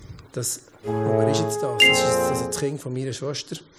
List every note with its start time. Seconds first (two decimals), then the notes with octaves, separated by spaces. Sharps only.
0.84 A2 G#4
1.80 F2 A#2 C4 C7 F7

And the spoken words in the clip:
dass Oh, wer ist jetzt das? Das ist jetzt also das Kind von meiner Schwester.